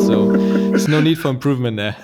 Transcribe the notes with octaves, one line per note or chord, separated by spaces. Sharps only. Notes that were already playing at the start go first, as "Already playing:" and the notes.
Already playing: G3 A#3 E4 G4